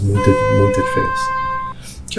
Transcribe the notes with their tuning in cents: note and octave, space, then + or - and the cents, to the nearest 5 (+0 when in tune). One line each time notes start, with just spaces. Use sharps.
C5 -40
C5 +0